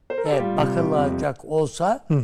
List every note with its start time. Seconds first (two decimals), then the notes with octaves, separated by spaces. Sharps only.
0.10 C5
0.18 A#4
0.25 A4
0.32 G4
0.40 G3 F4
0.59 C3
0.78 C3 G4
0.97 F2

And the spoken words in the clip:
bakılacak olsa